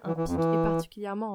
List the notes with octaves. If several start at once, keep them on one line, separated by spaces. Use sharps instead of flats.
E3
E3
F2
E3